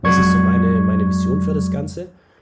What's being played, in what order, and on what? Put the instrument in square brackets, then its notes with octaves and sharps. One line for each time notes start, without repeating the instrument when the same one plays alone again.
[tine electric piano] F2 F#3 G#3 D5 C#6 G#6